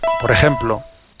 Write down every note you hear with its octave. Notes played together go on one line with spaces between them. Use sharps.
E5 B5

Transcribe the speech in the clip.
Por ejemplo,